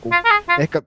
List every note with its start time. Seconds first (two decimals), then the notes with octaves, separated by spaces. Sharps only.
0.11 F4
0.25 A#4
0.30 G#4
0.49 F4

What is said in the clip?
kuin ehkä